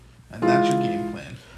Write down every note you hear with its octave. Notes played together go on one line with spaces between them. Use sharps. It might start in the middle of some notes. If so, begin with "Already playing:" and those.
E3 G#3 F4